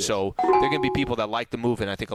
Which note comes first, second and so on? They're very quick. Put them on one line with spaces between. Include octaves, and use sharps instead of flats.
F#5 E4 F#4 G#5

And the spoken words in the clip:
so there are going to be people that like the move, and I think a